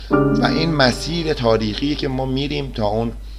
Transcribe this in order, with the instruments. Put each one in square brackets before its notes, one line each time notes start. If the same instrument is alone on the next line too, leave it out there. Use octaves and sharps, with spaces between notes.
[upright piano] C#3 G#3 D4 G4 D6 F6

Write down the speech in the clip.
و این مسیر تاریخی که ما میریم تا اون